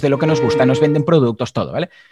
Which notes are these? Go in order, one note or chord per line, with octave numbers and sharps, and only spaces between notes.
D4 A#4